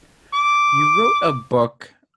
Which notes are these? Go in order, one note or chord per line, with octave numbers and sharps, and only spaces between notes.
D6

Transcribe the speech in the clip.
You wrote a book.